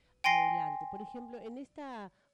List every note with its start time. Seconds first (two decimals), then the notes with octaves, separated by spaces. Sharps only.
0.24 G5 G#5 C6 A#6 C7